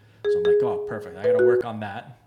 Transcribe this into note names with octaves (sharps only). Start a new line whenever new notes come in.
G#4
G#4
B4
F#4